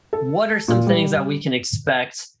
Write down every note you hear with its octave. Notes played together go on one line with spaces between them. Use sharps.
A4
A#2
G3